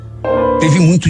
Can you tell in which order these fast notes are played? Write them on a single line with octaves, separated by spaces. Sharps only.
C5 A#3 D4 B4